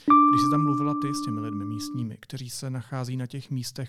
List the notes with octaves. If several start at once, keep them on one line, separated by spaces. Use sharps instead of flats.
D4 D6